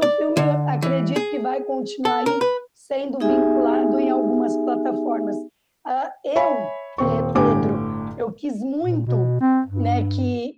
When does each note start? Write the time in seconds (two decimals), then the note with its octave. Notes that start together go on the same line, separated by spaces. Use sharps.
0.02 D5
0.37 D3
0.82 E3
1.16 G#4
2.05 A4
2.26 A#4
2.41 B4
3.20 B3 D#4 G4 G#4 E5 G#5
6.36 C#5 E5 G#5 B5
6.98 D#1 C4 C#6
7.35 G1 A2 D3 G4 G#5 D6
8.82 A#2
9.07 B2
9.41 C4
9.66 G2